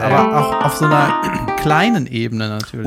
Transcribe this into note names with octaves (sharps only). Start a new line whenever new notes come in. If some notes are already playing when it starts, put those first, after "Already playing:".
G3
A3
C4
D#4
D4
F4
D#4
D4
D#4
G4
G4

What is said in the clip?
Ja, aber auch auf so einer kleinen Ebene natürlich.